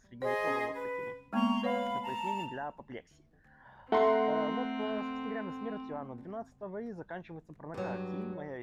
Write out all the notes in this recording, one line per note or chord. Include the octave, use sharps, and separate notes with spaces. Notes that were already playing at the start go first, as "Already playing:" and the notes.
G#4 C5 D#5 C6
C#4
B4
G#3 A#3 B3 A#5 C6 C#6
B4 C#5 F5 F#5 B5
A5 A#5
A3 C4 F#5 A#5 C6
G2 F#3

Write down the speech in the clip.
средневековым вот таким пояснением для апоплексии. Э, вот, э, собственно говоря, на смерть Иоанна XII и заканчивается порнократия, моя